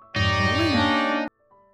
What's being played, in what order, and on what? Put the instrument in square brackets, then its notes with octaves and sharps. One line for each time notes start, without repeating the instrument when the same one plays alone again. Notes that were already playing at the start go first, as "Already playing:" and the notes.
[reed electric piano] F2 G#2 [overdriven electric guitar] D#4 [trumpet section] G4 C#5 D5
[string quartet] A#3 C#4 D4